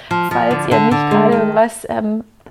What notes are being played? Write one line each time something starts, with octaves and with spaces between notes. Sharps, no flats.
F3
F3
D3
D3
D3
G#3
D#3